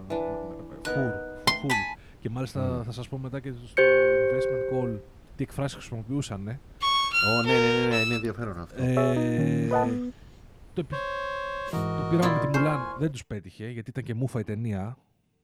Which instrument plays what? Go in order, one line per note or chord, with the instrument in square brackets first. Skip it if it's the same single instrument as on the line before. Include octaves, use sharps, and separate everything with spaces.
[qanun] E3 D4
[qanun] B3 D#4 A#4 [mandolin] F#6
[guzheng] C6
[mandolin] G#5 A5 B5
[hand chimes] G4 C5 G6 C#7
[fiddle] C#6
F6
A#4
E6
[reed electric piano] G#4 C#5 E5
D#4
D#3 C#4
B4 D#5 F#5 A5
B3
[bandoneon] C5 C#5
[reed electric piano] G#2 E3 [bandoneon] F#4 A#4 D#5
[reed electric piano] A#2 C6 A6 [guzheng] E4 F4 D5
[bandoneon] A#2 G#5 [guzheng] C5 [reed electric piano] C6 C#6 F6